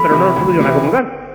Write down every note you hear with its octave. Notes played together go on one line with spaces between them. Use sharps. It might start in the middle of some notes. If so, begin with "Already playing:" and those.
Already playing: B5
C3 E3
D2
C3 E3